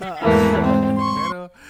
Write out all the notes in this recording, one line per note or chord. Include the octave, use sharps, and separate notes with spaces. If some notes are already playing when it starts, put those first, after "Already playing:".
E2 G#2 E3 A3 A#3
G#2 C4
C6 C#6